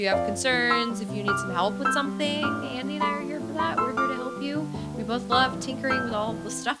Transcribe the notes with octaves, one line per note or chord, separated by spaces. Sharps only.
F2 D5 F5
F2
E3
B3 C6 E6
G3
C3
C2 D6 F6
B3
G3
C4 E6 G6
G3
A2
A1 D6 F6
C4
G3
A3 B5 D6
F3
A2
B1 B5 D6
A3 C6 E6
F3 D6 F6
B3
G3
D3
D2
B3
G3
B1 C6 E6
E3
A2
B1 E6 G6
B1
E3
C4